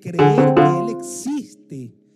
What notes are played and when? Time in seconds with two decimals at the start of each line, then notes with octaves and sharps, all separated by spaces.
0.19 D3 G#4
0.38 D3 C4
0.57 D3 F4